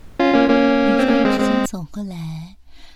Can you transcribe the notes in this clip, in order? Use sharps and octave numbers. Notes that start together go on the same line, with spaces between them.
C#4 F4
A#3 C#4
A#3 C#4
C4
A#3 C#4
G#3 C4
G#3 C4